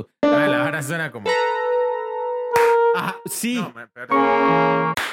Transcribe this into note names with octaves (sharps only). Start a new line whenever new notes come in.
D4
A4 B4 A#5
A#4
C#3 A#3 C#4 C#6
E3 C#4